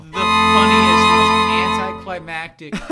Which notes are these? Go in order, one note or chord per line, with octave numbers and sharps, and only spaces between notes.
F2 A3 A4 B5 C6 D#6